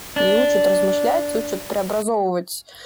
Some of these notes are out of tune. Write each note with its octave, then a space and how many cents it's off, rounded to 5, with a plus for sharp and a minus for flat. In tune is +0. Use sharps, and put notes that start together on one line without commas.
D4 -10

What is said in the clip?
не учат размышлять, учат преобразовывать